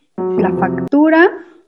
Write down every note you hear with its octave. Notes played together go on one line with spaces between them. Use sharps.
F#3
F2
C3